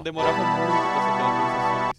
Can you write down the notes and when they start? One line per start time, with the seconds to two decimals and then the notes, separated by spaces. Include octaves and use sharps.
0.17 B2 G3 B3 E4 A5 B5
0.69 B5 C#6